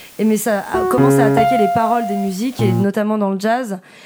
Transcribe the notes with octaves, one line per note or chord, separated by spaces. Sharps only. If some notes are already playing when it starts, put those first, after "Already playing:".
F#4
C#3
F5
A#2